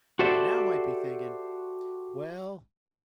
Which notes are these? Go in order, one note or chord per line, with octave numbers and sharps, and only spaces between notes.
F#4 G4 A4 C5 D5 E5